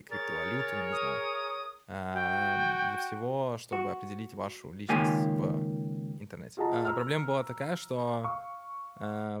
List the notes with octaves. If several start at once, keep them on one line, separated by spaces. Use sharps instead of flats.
G#4 A#4 C#5 A6
D#6
F#4 G5
F#4
C#2 D#3 A#3 G4 G#5
F4 F#4 G#4 D#5 A5 A#5
A#5 E6 F6
F5 C#6